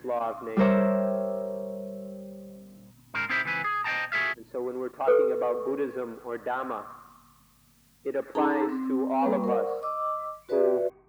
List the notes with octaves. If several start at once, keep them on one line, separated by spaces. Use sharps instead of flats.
G3 G4 A#4 C5 C#5 E5
G#2 C#3 A#4 C5
C4 D#4 E4 A#4 C5 E5
C#2 E3 C4 B4 G#5
G#4
C5 D#5 F#5 G5 A5 A#5
F#4 G#4 A4 E5 F5
A4 B4
C#4 D#4 G#4 A4 A5 A#5
C4
G3 A#3 B4
A#4 C5 D5 F#5
D#5 D6 E6
F#4 B4 D5 E5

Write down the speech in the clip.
law of nature. And so when we're talking about Buddhism or Dhamma, it applies to all of us who